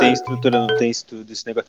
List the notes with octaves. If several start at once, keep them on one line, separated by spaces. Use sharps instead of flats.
F#5
B2
F#5
A4